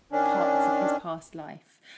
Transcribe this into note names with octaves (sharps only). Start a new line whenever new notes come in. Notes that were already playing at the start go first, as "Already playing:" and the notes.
D#3 C#4 D4